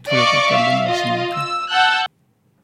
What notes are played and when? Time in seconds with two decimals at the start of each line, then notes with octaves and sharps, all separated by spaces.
0.10 D5 D#5 F5 C#6 D6
0.50 E5 F5
0.87 F4 D#5
1.33 E6
1.69 F#5 A5 E6 F#6 G6